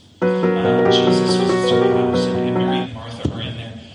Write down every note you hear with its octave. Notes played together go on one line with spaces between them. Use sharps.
F#3 B4
F#3 A#4
B2 A#4
A#4
B2 G4
F#3
F#3
G4
F#3 F#4
B4
B2 A#4
G4
B2
F#3 B4
B2
F#3
G5